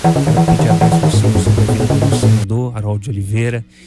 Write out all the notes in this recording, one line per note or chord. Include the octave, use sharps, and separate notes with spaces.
E3
C#3
D#3
E3
E3
D#3
E3
E3
E3
D#3
G#2
A2
F#2
G#2
G#2
B2
B2
C#3
C#3
B2
A2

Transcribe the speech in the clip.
Quero pedir a bênção do Senhor sobre a vida do nosso senador, Harold Oliveira.